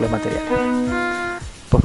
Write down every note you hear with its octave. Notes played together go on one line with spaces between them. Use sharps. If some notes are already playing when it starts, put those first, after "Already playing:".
Already playing: D#4
B3
F4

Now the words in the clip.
los materiales. Pues